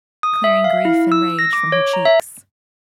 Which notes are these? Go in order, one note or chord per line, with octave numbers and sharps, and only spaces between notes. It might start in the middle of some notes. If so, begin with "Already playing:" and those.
D#6
E5
F5
E4
E6
A#6
D6
C#5
A#5
E5